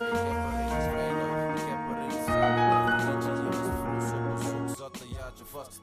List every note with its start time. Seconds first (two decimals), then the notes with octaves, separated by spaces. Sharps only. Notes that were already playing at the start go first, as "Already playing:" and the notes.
Already playing: A#3 A#4
0.11 A#3
0.31 A#3
0.51 A#3
0.70 D#3
0.90 D#3
1.10 D#4
1.29 D#3
1.49 D#4
1.69 A#3
1.89 A#3
2.08 D#4
2.27 A#2 D#5
2.42 F#5
2.48 A#2
2.57 G#5
2.67 F#3 D#6
2.87 A#2 F#6
3.07 C#4
3.26 C#4
3.46 F#3
3.65 F#3
3.85 A#2
4.04 A#2
4.24 C#4
4.45 C#4